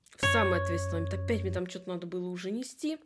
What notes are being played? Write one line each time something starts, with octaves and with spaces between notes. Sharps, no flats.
F#2 C#5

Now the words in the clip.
в самый ответственный момент, опять мне там что-то надо было уже нести.